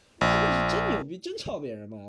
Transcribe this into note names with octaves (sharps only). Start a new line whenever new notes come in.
A#1